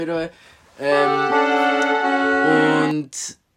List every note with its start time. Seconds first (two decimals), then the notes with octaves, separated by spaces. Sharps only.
0.91 G4 A4 F#5
1.31 C#4 D4
2.03 C#4 F#4
2.49 C4